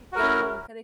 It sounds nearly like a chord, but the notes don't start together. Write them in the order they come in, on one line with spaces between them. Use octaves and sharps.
F#4 A#4 E4 C#4